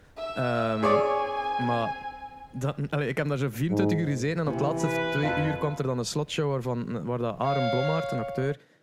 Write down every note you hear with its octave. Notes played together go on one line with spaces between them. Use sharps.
E5 E6
C4 G#4 C#5 D5 G#5
G#2
C3 E3 C4
B4
F2 F4 A5
C#5 F5